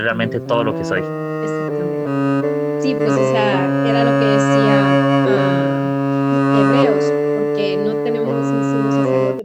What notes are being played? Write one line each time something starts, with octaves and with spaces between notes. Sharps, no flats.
C3
C#3
E3
D#3
D3
C#3
D3
D3
C#3
C3
C#3
C3
C#3
D3
C3
C#3
C3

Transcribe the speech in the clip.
realmente todo lo que soy. Exactamente. Sí, pues o sea, era lo que decía a Hebreos, porque no tenemos un sumo sacerdote,